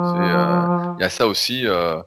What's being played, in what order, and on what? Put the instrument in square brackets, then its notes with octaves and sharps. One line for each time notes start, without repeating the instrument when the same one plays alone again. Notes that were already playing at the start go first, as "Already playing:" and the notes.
Already playing: [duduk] F3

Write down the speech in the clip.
Il y a ça aussi